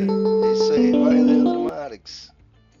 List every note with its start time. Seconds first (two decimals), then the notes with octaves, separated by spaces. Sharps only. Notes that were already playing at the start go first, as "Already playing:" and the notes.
Already playing: G3
0.09 A4
0.25 A4
0.42 A4
0.60 A4
0.77 B3
0.93 D4
1.11 B3
1.28 D4
1.46 F4